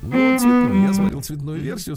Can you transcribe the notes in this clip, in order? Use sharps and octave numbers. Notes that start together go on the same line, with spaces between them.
C4
B3
G3